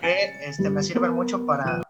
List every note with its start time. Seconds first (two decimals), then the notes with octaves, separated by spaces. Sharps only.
0.03 G#5 A6 C#7
0.58 G1 G3
0.95 B3 A#4
1.65 D#1 F3 B4 F#6 D#7